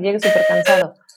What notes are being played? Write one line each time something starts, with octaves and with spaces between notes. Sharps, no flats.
D#5
C#5